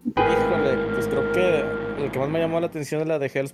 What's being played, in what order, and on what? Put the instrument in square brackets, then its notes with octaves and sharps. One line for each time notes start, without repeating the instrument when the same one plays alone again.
[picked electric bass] G#1 A2 [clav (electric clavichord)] G#4 B4 G5 [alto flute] A#4